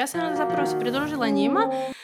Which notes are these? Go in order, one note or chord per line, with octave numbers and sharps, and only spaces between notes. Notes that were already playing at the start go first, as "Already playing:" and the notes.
F3
F#4
A#3
F3
D#3 F#4
C#4
C4